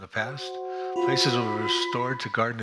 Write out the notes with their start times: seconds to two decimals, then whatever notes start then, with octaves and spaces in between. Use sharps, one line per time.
0.19 F#4 C5
0.96 F4 B5